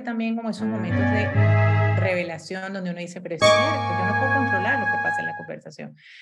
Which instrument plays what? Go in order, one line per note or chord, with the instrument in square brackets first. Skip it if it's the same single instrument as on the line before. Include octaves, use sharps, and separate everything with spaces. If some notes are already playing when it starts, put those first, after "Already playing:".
[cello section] A2
[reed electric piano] G2 [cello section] B2 C#4 D5
[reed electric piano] G#2 [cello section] D#3 G#4 E5
[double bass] G#2 A#3 [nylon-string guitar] D#5 [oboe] G#5 [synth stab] C#6 D6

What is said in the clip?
también como esos momentos de revelación donde uno dice, pero es cierto, yo no puedo controlar lo que pasa en la conversación,